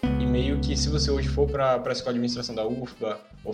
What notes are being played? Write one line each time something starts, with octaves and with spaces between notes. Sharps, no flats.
C#2 B3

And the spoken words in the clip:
e meio que se você hoje for para a escola de administração da UFBA, ou